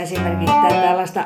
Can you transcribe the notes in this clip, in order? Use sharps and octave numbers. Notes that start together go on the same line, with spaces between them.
F#2
D4
F#3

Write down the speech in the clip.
esimerkiksi tällaista